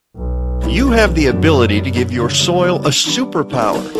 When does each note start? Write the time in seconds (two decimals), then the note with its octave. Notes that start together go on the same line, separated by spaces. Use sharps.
0.16 B1
1.27 F#2
2.07 C#3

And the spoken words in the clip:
You have the ability to give your soil a superpower.